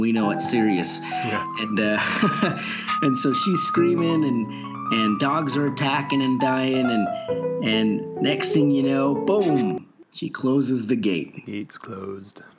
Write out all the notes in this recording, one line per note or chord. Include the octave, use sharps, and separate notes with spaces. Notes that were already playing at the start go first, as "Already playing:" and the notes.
G#5
D#3 G3 B3 E4 G5
G5
G#5
G5
G5
G#5
G#5
F#5
C6
D6
A2 F#3 A3 D6
D#6
E6
D#6
D#6
E6
D#6
D#6
B2 G#3 C#4 E6
C#6
B5
C#6
D6
D#6
D#6
D6
C#6
B2 G3 B3 B5
B5
B5
A5
E5
F5
E5
A2 E3 G3 C4 B4
B4
A4
F#4
G4
F#4
G#4
B4
B4
F3 A3 C#4 A#4
A4
G4
F#4
F#4